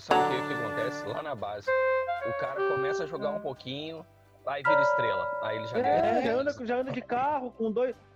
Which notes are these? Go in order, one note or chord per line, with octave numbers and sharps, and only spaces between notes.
D3 F#3 D4 F#5 A5 A#5
C5
F5
C#5
G4
G#3
C#5 D5 A#5 B5 F6 B6
F#5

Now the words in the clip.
Sabe o que, que acontece? Lá na base, o cara começa a jogar um pouquinho, aí vira estrela. Aí ele já é, ganha. Já anda, já anda de carro com dois.